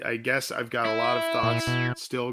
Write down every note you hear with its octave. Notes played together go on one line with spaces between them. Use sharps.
E4
A#2
B2